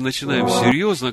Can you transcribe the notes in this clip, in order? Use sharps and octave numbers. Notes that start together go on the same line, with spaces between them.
A#2 F#3 B3